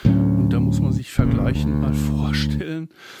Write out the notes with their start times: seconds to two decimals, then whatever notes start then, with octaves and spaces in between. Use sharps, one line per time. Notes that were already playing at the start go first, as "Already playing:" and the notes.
0.05 D2 A2 F#3 C#4
1.19 E1 A1 A#2 C#3
1.55 D2